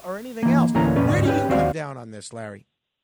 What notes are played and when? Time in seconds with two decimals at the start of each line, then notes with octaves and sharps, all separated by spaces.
0.43 E3 A#3
0.74 D2 A2 E3 A#3 C#4 A#5
0.96 F2 A#2 C#4 B4 D5
1.09 D2 G#2 D#4 D5
1.25 C#4 G4 B4
1.49 D#2 C4 F#4 D5 F5